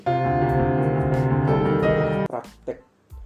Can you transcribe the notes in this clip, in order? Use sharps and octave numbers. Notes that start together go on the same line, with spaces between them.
C3 F4
D2
C3
D2
D#3
D2
C3
D2
G3 A4
D#3
D#3 D#5
G3